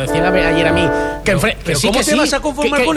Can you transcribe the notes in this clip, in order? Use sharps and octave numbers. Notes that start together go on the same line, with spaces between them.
F2 D3 E3 D4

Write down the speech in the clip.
decían ayer a mí. Que, Pero- enfre- que pero sí, ¿cómo que te sí, vas a conformar que- con